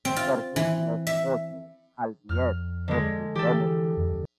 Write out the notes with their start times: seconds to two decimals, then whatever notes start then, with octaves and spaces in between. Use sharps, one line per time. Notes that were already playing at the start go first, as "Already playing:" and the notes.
0.05 C4
0.16 F4
0.56 E3
1.07 E5
2.29 F2 F6
2.88 D3 G#3
3.35 E3 G4 A4
3.97 F2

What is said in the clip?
versículos 8 al 10. Escuchemos.